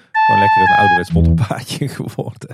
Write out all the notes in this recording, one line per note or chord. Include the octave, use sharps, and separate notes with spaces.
A5
G#5
E2